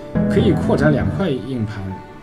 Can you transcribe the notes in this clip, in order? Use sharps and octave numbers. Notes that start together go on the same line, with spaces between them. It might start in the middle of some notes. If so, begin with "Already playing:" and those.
E1 E3 G#3
F2 A2 C3 C4
E3 B3
D#1 A3
D#1 D#2
D2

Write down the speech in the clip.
可以扩展两块硬盘。